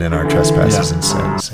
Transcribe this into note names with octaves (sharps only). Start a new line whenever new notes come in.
D3
E3
D3
G2
F#2